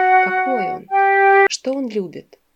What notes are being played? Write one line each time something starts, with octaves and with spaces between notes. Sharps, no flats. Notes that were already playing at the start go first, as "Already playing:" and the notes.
Already playing: F#4 F#5
G4 G5